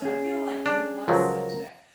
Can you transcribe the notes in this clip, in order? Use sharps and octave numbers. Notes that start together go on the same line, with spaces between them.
C#4 G#4
D4
C#2 F3 F#3 A#4